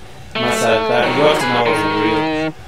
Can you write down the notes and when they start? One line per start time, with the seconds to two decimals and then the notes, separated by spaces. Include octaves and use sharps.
0.36 A3
1.03 D#3 F#3
1.41 G#4 B4
1.66 D#3